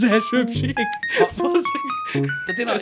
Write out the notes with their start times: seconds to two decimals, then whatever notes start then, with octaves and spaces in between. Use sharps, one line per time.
0.12 D6
0.36 A#3
0.55 G1
0.77 G#5
1.03 A#6
1.40 F4
1.65 C#6
1.90 D#6
2.15 C#3
2.29 F#6
2.49 A#6